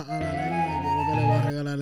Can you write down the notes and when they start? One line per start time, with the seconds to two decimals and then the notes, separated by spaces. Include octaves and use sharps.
0.08 F5
0.20 F2 E5
0.36 F#5
0.51 G#5
0.67 A#5
0.82 A#5
0.97 A5
1.13 A#2 G#5
1.28 D#5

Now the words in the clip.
a la nena, yo lo que le voy a regalar